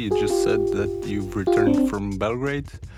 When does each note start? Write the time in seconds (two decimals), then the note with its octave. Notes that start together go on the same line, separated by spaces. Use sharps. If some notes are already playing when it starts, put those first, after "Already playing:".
0.11 F#4 G#4
0.30 F4 G4
1.47 F4 G4
1.66 C4 D4
1.78 C4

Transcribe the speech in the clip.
You just said that you've returned from Belgrade.